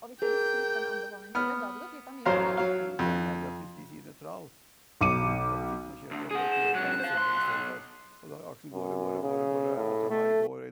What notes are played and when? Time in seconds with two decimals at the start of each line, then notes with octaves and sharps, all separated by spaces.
0.22 G#4 A#4 G5 G6
1.35 B3 F6
2.25 A1 F#2 F#3 C5 F5 A#5
2.57 F#3 F5
2.99 F2
5.01 B1 D6 C#7 D#7
6.11 D2
6.31 G#4 F#5 D#6
6.51 E7
6.75 G#2 F#3 F#6
7.00 C5 F5
7.18 B1 C6
8.73 F#2
9.22 C#3
9.77 A2
10.10 A3